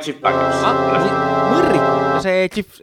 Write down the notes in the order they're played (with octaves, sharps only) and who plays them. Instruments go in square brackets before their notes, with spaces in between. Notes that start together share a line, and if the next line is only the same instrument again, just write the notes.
[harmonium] F2 C#3 G4 C5 E5